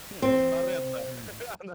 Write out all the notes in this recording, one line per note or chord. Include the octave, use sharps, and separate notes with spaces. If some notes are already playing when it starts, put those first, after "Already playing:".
C4